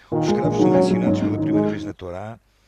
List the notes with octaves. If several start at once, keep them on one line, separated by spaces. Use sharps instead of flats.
A#2 D#3
G#3
A#1
D#3 F#3
C#4
F#3
G#2
G#2
D#3
D#3 G#3